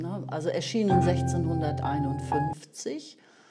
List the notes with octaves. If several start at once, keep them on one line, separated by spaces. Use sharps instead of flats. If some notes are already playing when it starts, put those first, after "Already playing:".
Already playing: C3
F2 C3 E3 G5
G#5
G#5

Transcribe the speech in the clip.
also erschienen 1651